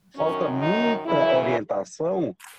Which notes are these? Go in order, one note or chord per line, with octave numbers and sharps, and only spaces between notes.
F#2 D#3 C#4
D#4
F#2 C#3 E3 E4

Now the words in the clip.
falta muita orientação